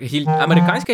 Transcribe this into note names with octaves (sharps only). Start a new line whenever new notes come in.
D#3
F3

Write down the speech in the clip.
гіль... американська